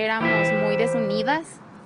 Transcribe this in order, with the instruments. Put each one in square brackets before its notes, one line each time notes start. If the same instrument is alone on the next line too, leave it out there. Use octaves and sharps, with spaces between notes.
[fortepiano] A#1 E4 [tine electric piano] E3 [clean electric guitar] G4 E5 [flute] C5